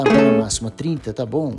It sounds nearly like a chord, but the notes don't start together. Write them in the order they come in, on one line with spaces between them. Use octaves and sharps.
G#4 A3 C#4 A4